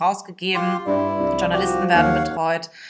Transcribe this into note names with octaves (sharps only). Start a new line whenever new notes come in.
F4 G4 C6
G2 E4 D5
C2
F3 F#4 G4
D#2 C#5 F5 F#5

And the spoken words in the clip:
rausgegeben. Journalisten werden betreut.